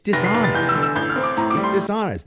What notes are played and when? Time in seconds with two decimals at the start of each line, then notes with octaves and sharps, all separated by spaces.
0.13 F1 A#6
0.24 C7
0.34 F1
0.44 A6
0.55 E2 G6
0.69 E6
0.75 D3
0.83 E6
0.96 A1 G6
1.10 F6
1.16 C4
1.24 D6
1.37 A2 A#5
1.50 D6
1.57 G3
1.64 C6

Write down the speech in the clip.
dishonest. It's dishonest.